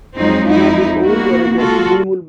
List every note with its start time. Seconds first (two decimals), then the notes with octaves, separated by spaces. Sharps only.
0.16 F2 F3 F#3 G#3 C4 D#4
0.48 F2 D#4 E4
1.03 A#3 B3 F#4
1.58 G#3 F4 F#4 A4